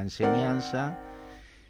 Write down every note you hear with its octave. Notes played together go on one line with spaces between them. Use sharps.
D#3 C4 A#4 D5 F#5